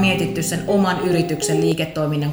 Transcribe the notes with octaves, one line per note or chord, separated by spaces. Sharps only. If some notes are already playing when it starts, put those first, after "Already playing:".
Already playing: A#2 G3 C4 G4
G4
F4
G#4
G4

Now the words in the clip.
mietitty sen oman yrityksen liiketoiminnan